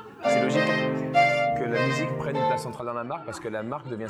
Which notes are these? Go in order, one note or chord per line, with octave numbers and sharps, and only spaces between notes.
C3 D#3 A3 C4 D5 F5
C5 D#5
D5 F5
C3 D#3 A#3
C5 D#5
A4 C5